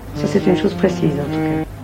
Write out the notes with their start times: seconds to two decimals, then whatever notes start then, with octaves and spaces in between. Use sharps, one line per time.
0.14 D3
0.42 D#3
0.71 F3
1.28 D#3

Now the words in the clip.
Ça, c'est une chose précise, en tout cas.